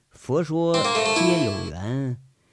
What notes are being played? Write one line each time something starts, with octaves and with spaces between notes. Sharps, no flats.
C4
A#3
A3
A3
E4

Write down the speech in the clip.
佛说皆有缘。